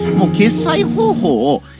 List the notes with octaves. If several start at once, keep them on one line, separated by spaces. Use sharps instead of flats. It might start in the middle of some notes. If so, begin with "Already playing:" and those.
Already playing: F2 G#4
D#3
D#3
D#3
D#3 A#4
A#3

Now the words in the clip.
もう決済方法を